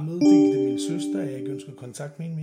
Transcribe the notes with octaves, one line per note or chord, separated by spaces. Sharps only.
D4 G4